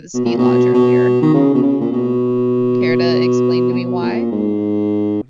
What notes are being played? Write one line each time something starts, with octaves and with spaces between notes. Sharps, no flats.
B2
A#2
B2
B2
D#3
C#3
B2
C#3
A#2
B2
B2
A#2
G#2